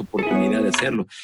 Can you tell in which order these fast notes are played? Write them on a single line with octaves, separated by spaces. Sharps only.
A4 G#4 E4 B3 C#5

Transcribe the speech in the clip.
oportunidad de hacerlo.